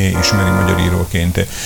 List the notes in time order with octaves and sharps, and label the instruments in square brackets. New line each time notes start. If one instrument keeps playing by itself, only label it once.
[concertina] B3 C#4 D4 F4 A#4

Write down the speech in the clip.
ismeri magyar íróként,